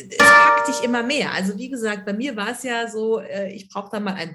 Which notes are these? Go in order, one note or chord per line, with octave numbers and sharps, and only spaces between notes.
A#4 D5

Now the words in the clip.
es packt dich immer mehr. Also wie gesagt, bei mir war es ja so, äh, ich brauche da mal ein